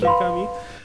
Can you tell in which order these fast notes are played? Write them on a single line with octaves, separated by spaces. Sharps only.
B4 F5 C6 B5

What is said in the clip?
pelo caminho.